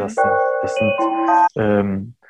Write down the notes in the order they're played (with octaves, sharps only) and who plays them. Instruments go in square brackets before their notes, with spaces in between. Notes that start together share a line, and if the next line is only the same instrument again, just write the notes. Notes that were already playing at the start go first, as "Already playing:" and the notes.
[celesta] A#4 C5 D5 G5 C#6 F#6
C#5 D#7 F#7
E4 G5 C6
F5 A5 D#6 G6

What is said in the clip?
Das sind, das sind ähm,